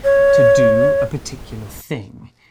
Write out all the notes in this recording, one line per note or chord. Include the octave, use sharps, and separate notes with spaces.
C#5